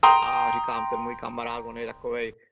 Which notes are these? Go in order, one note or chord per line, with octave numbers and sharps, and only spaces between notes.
G5 A#5 C6 D#6